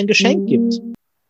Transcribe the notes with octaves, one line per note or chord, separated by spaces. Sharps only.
G3
A#3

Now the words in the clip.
ein Geschenk gibt.